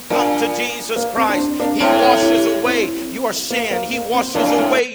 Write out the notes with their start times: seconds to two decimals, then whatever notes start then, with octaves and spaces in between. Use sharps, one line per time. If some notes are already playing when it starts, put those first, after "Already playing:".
0.10 A#2 A#3 D4
0.96 A#3
1.17 C4
1.29 D4
1.39 C4
1.60 A#3 D4
1.80 A2 C4 E4
2.22 E4 G4
2.66 C4 E4
3.50 A#3
3.71 A#3
3.93 A#3
4.14 C4
4.35 A2 A#3 D4
4.46 A#2
4.58 A2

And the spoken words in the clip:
come to Jesus Christ, He washes away your sin. He washes away